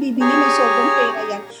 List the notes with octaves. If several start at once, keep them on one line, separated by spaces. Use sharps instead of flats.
G4 G#4 C#5 G#5 A#5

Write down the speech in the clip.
Bibili may sobrang pera yan.